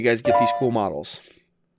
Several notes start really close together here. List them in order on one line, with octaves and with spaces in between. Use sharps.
D5 F5 B5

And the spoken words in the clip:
guys get these cool models,